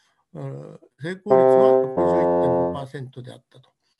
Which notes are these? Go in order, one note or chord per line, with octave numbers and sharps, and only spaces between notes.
C3
F2